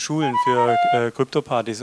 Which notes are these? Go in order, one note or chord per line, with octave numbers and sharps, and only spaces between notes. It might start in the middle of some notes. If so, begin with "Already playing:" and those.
G#5
B5
B5
A#5
F5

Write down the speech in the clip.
Schulen für äh, Krypto-Partys.